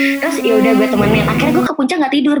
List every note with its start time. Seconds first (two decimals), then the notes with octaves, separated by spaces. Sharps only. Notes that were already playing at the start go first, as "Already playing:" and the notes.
Already playing: C#4
0.41 C4
0.96 D2 C3 E3 B3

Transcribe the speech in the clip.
Terus ya udah gue temenin. Akhirnya gue ke puncak nggak tidur.